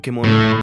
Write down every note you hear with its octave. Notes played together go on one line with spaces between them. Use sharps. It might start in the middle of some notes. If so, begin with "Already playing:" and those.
A2